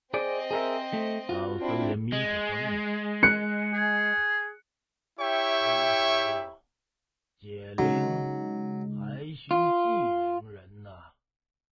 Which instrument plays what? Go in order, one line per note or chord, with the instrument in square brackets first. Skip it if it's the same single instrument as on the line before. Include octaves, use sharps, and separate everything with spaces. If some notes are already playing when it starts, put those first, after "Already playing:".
[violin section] C4 D#5 [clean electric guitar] G#4 C5 D5
[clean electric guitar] G#4 A#4 E5
A3
F4 F#4
[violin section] C4 D4 E4
[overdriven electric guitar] G#3
[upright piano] F#6 C#7
[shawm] G#4
[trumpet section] E4 G4 C#5 E5 G5 C#6
[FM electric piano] C#3 G#3 D#4 [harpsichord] F#3
[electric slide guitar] F4